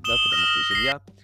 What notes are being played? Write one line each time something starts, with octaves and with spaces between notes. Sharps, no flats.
D#6 E7 G7
D#6 F6 A#6 E7
A#6 C7